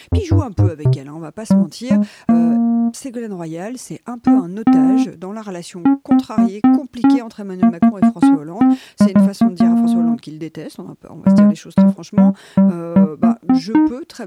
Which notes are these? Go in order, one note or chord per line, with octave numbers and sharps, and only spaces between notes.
F2
G2
G#2
C3
G3
G#3
A#3
C4
C4
C#4
C4
A#3
C4
C#4
A#3
A#3
A#3
C#4
C4
G#3
G#3
G3
A#3
A#3
G3
G#3
G3
G3
G3
G3
A#3
C4
D#4